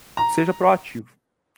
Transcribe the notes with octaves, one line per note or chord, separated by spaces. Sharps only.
A#5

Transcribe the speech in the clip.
seja proativo.